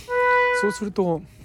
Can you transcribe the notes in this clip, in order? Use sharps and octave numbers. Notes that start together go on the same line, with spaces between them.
B4